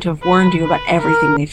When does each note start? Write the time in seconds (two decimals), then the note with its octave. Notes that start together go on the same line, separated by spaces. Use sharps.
0.22 B4
0.63 B4
1.00 A#4